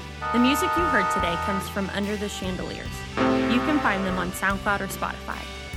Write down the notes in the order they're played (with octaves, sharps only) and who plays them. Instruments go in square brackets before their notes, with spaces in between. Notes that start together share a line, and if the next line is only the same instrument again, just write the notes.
[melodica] A#4 D#5 F#5 A5
[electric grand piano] A2 C3 C4